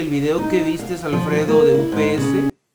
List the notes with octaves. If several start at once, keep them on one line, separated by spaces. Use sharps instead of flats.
D#4
F5
F3
F3
A#3
E4
G#2
C#3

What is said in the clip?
el video que viste, Alfredo, de UPS,